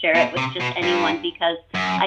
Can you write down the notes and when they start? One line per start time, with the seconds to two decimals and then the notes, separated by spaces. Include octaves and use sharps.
0.15 B2
0.37 C3
0.60 B2
0.83 G2
1.75 F#2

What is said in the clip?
share it with just anyone because I